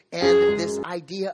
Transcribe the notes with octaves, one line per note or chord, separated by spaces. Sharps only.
F#2 G#4
G#3